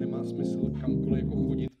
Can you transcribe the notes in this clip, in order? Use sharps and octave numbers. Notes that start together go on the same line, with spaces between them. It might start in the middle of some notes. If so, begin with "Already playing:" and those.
Already playing: A#2 F3 G#3 C4
A#2
F3 G#3 C4
D2
C3 D#3 G3
D2
C3 D#3 G3